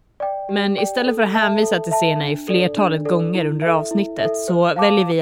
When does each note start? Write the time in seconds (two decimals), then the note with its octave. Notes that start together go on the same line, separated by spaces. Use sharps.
0.20 D5 G5
0.49 G4
0.77 D5 G5
1.06 A4
1.35 E5 A5
1.63 A4
1.91 E5 A5
2.20 D4
2.48 A4 D5
2.77 D4
3.05 A4 D5
3.34 E4
3.62 A4 E5
3.91 E4
4.19 A4 E5
4.48 C5
4.76 F5 A5 D6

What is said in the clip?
Men istället för att hänvisa till scener i flertalet gånger under avsnittet så väljer vi